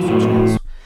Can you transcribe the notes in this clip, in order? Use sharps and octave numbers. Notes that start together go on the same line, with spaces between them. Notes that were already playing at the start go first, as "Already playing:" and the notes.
Already playing: E3 F#3
A2
A2